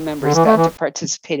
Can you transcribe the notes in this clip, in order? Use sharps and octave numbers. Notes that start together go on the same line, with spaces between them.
D3
E3
A3
E3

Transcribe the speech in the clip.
members got to participate